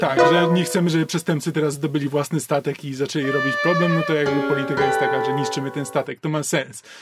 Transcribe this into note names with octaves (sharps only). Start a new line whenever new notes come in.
F4 B4 D#5
D5
C#4 G4 G#4 D5
G4 A4 B4 G5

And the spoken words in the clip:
Tak, no że tam... nie chcemy, żeby przestępcy teraz zdobyli własny statek i zaczęli robić problem, no to jakby polityka jest taka, że niszczymy ten statek, to ma sens.